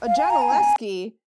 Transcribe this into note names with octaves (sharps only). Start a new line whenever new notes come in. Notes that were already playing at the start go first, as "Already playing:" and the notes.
F5
G#5
A#5
G#5